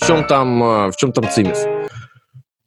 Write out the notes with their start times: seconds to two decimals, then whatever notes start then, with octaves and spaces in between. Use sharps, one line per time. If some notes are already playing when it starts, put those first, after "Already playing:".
0.02 B1 A#4 D5 A5 F#6
0.21 E6 C#7
1.23 G#3 C#4 F5
1.45 C3 D#3 G#3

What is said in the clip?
чем там, э, в чем там цимис?